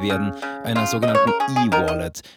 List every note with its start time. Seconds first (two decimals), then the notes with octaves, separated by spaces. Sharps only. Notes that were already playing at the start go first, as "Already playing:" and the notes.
Already playing: C#4
0.10 C#3
0.42 C#3
0.75 C#3 F4
1.03 D#5
1.08 C#3
1.15 C#5
1.27 A#4
1.40 C#4 G#4
1.56 G#4
1.72 D#3 A#4
1.88 D#5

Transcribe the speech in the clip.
werden, einer sogenannten E-Wallet,